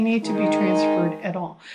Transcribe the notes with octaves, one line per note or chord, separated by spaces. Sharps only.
D#3 G#3 D#4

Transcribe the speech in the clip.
need to be transferred at all.